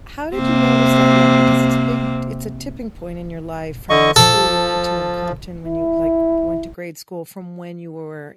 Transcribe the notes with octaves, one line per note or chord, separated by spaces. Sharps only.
C3 A#3 C4
D3 D#5 C#6
F3 A4
E4